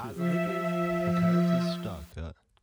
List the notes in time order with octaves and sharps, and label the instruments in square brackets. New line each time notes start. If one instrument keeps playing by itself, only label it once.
[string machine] F3 E5